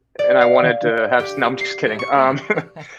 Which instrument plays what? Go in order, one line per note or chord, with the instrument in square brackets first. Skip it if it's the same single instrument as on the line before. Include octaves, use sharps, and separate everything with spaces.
[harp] D5
F5
G4
C7
C#6